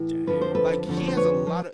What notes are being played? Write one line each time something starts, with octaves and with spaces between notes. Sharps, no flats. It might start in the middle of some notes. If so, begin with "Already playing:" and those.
Already playing: A2 E3
F2 D3 F3 B4
C5
A4 B4
F2 D3 F3
C#5
C5
B4 C#5
F3